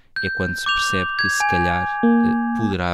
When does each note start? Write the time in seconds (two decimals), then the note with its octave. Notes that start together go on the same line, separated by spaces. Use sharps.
0.16 G6
0.66 D6 G6 F7
1.19 G#6
1.40 G#5
2.03 A#3